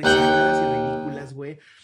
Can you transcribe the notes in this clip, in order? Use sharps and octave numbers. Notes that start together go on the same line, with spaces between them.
D#2 F#5 G5